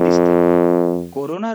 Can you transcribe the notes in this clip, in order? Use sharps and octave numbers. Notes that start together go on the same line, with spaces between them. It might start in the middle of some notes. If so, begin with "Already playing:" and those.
Already playing: F2